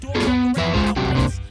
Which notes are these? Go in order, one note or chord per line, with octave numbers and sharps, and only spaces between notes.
B3 F4 G#4 A4
B3
E2 F3 B4 E5
G#3 F4 G#4 C5
F#2 C3 F#4 G4
C3 A#3 D4 B4 C5